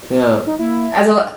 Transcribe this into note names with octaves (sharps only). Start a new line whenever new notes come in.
D#4
A#3 E4